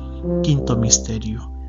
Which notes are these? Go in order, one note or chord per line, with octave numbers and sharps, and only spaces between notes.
F3
C2